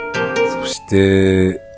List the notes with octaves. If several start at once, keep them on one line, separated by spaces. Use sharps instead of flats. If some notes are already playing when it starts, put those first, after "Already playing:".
Already playing: A#4
C3 F3 A#3 G4
A#4